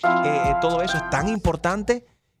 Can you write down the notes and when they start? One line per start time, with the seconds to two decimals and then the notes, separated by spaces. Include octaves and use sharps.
0.03 F3 C4 E4 F5
0.89 G5